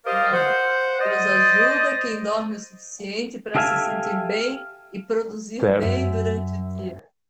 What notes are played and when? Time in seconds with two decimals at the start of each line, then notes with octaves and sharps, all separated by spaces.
0.06 G4 A#4 C5 D5 D#5 F5
0.32 C5 F#5
0.99 C5 D5 D#5
3.55 G4 A4 E5 F5 G#5
5.81 F#2 E5